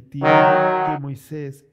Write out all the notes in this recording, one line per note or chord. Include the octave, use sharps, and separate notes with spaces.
D#3 F#3